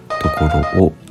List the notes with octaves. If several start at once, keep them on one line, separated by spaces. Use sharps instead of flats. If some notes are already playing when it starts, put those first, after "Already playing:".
D#5
D#5
F5
F5
D#5